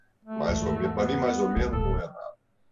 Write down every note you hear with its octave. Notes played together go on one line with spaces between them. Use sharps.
A3
E2 G#2
B3
D2 A3
D#1 A2 A4